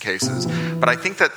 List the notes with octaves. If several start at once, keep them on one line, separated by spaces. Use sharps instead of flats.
C3
F3
E3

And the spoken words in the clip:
cases. But I think that